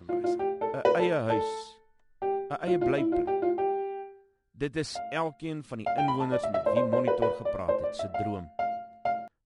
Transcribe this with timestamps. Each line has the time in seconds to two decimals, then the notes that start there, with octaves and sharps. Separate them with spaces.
0.09 F4
0.24 F4
0.39 G4
0.61 A4
0.85 B4
0.99 A4
1.30 A4
2.22 G4
2.67 F4
2.81 F4
2.98 E4
3.12 F4
3.27 G4
3.42 F4
3.58 G4
4.95 F5
5.86 F5
5.98 G5
6.08 B5
6.20 A5
6.32 D5
6.43 E5
6.54 E5
6.66 C5
6.77 C5
6.93 C5
7.08 B4
7.22 B4
7.45 D5
7.69 C5
7.83 D5
7.99 E5
8.14 F5
8.59 F5
9.05 F5